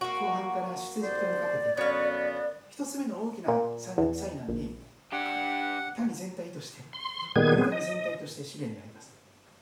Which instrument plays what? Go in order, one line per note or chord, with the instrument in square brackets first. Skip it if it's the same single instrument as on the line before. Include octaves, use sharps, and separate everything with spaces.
[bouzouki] A#3 F#4
[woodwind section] C2 C5 [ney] D5
[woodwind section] F#2 D3 B3 [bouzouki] C#5 F5
[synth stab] A#2
E2
A#1
[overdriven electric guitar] D4 G4 [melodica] F#5
[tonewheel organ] C6
A#2 D#3 G3 B3 G#4 G#6
B3 C4 G#4
D#5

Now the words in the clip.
後半から出エジプトにかけて一つ目の大きな災難に民全体として国民全体として試練にあります。